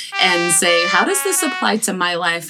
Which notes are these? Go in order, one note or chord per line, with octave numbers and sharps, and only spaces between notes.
G4
D5
C#4
F#4